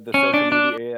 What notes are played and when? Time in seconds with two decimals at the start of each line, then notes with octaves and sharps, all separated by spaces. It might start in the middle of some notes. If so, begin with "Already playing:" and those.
0.14 C#4
0.34 D4
0.52 D4